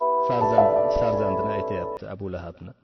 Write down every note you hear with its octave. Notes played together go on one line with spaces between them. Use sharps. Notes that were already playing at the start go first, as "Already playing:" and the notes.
Already playing: B3 E4 G4
A3 D4 G4 B4 A5
E5
D5
C#4 E4 A4